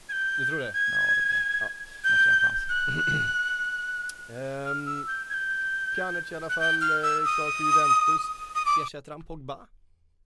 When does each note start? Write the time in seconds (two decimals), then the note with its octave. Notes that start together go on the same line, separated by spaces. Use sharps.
0.09 G#6
0.12 G6
0.74 G#6
2.04 G6
2.69 F#6
4.65 F6
4.86 E6
5.08 G6
5.30 G#6
5.34 G6
6.49 F#6
6.60 G6
6.81 F6
7.03 E6
7.25 D#6
8.55 D#6
8.66 D6